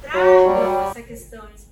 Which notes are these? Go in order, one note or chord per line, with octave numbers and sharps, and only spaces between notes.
F#3
G3